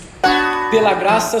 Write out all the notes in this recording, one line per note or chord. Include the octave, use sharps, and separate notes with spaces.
B3 D4 F#4 C#5 F#5
F3 E4 F4